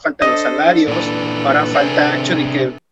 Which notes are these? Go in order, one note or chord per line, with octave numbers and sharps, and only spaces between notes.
D4 A4 C5 D#5
A#2 E3 A4 B4
C3 C4 G#4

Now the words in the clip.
faltan los salarios, ahora falta el hecho de que,